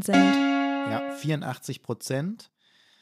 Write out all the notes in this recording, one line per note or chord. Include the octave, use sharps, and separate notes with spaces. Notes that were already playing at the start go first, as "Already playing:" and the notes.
C#4 C#5 F5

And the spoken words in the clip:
sind. Ja, 84 Prozent.